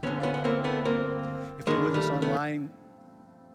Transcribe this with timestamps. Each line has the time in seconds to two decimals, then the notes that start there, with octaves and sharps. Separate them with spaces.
0.03 D2 D3 B3 C#4
0.23 B3 C#4
0.34 B3
0.44 A#3 C4
0.64 A3 B3
0.85 A#3 C4
1.67 G2 D#3 G#3 A#3
1.94 G3 A3
2.22 A3 B3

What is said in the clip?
can give you. If you're with us online,